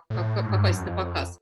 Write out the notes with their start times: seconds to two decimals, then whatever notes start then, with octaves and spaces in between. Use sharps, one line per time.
0.10 A2
0.46 G#2
0.57 G2
0.69 F#2
0.80 F2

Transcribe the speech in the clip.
попасть на показ.